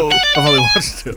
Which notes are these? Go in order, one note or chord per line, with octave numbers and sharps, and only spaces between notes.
F#5
D5
F#5
D5
G#5